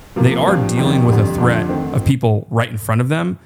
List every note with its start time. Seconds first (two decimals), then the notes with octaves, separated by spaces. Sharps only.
0.16 C3 F3 A#3
0.47 G2 F3 C4 F4
0.77 F2 C3 D#3 G3
1.08 F2 D3 G3
1.38 F2 D3 F3
1.69 D#3 A3 C4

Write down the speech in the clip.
they are dealing with a threat of people right in front of them.